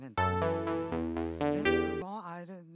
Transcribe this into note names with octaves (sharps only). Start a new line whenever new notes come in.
F#2 A4
E3
E3
E2
E2
D3
E2 G4